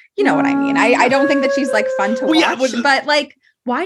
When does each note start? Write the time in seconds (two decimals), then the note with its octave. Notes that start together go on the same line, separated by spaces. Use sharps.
0.19 C#4
1.10 C#5
1.66 C5